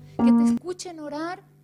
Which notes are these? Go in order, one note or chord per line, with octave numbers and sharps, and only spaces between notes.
A#3